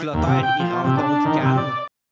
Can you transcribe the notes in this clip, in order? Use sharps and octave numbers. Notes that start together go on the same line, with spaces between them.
D#2
C3
G5
F3
C3
D4
D#3
C3
D5